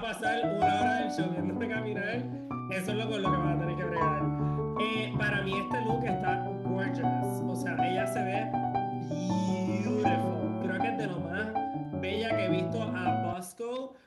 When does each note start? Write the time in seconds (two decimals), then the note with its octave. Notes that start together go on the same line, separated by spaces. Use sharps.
0.24 D4 F#5
0.43 E3 E5
0.62 G2 F#5
0.80 B3 F#5
0.99 D4
1.18 E3
1.37 G2
1.56 B3
1.75 B2
1.94 F#3
2.13 B2
2.32 C#4
2.50 B2 D6
2.69 F#3
2.88 B2
3.08 C#4
3.25 D2 C#6
3.44 D3
3.64 D2
3.83 A3
3.96 B5
4.01 D2 C#6
4.20 D3
4.39 D2
4.58 A3
4.76 B3 C#6
4.95 B2
5.14 C#2
5.33 F#3
5.52 B3 C#6
5.70 B2 A5
5.89 C#2 G5
6.08 F#3 F#5
6.27 B2 G5
6.46 G3
6.65 B2
6.84 C#4
7.03 B2 F#5
7.22 G3
7.40 B2
7.60 C#4
7.78 B2 F#5
7.97 G3 E5
8.15 B2 F#5
8.34 D4 G5
8.53 B2 G5
8.63 F#5
8.72 G3 G5
8.92 B2
9.11 D4
9.29 A2 A5
9.48 F#3
9.67 A2
9.86 B3
10.04 A2 G5
10.23 F#3
10.42 A2
10.61 B3
10.80 C#4 G5
10.99 D3
11.17 F#2
11.37 A3
11.55 C#4 G5
11.74 D3
11.93 F#2
12.12 A3
12.30 A2 E5
12.49 E3
12.69 A2
12.87 B3
13.06 A2 F#5